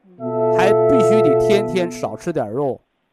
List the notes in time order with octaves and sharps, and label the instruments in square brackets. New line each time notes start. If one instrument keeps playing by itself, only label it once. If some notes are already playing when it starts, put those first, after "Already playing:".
[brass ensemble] B2 F4 A4 E5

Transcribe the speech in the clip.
还必须得天天少吃点肉，